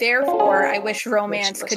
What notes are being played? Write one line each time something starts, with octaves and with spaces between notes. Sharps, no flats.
C#4
F4
A4
G#4
C#4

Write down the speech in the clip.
Therefore, I wish romance versa.